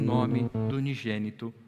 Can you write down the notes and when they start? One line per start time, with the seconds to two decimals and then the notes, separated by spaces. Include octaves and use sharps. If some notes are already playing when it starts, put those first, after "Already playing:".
Already playing: A2
0.08 A#2
0.31 A#2
0.54 A2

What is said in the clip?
nome do unigênito